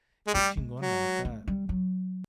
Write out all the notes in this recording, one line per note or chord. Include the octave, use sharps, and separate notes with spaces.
G#3
G3 A3
G#3
F#3
A3
G3
F#3